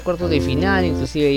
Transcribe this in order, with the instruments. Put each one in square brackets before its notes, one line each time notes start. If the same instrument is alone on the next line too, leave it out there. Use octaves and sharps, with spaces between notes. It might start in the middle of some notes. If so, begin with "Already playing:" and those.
[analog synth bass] F2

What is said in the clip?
cuartos de final, inclusive